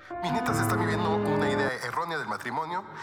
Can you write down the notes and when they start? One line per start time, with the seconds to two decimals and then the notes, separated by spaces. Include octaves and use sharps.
0.10 F4
0.29 B3
0.48 A2
0.67 G#3
0.86 G#3
1.04 G#3
1.23 D4
1.42 F3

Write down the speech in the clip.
Mis nietas están viviendo una idea errónea del matrimonio